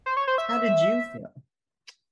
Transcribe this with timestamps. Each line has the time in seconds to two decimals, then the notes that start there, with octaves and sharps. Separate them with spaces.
0.06 C5
0.17 C#5
0.27 C5
0.38 E5
0.49 E5